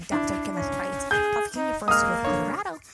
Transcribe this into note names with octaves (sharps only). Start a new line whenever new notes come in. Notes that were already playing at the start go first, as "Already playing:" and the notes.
D4 E4
C#4
G#4 G6
D#4
G#3 A#3 D#5 D#6 F6
D3 C#5